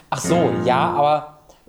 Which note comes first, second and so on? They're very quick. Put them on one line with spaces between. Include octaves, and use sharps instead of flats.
F2 F3 A#2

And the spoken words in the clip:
Ach so, ja, aber.